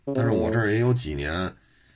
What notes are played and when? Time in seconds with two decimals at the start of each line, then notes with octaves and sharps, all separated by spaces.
0.07 C#3
0.15 C3
0.22 C#3
0.30 A2